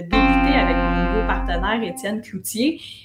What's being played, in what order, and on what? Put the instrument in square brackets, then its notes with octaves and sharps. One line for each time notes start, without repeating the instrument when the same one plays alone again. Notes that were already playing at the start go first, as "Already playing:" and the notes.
[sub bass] F#1 [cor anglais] F3 [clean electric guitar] C4 [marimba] C#4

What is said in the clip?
débuté avec mon nouveau partenaire Étienne Cloutier.